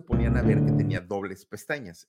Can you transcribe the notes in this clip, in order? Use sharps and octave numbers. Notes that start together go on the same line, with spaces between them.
C2 A#2
A2 D3